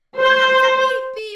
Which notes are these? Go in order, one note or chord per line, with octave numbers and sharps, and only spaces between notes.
C5